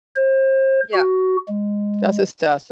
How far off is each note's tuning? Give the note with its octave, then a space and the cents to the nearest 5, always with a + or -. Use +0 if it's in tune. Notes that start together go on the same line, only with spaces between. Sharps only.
C5 +35
F#4 +15
G#3 -15